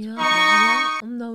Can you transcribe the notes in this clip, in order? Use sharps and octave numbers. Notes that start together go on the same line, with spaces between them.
D#4 C#6 C#7